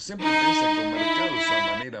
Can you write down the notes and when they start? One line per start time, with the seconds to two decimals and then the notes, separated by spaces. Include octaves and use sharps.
0.21 D#4
0.96 E4
1.34 E4